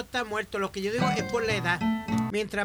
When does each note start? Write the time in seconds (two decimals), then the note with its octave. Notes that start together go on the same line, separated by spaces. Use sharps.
0.98 D#3 G3 F#5
1.19 C5
1.50 B2
1.81 A3
2.08 B2 A3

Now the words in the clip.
está muerto. Lo que yo digo es por la edad. Mientras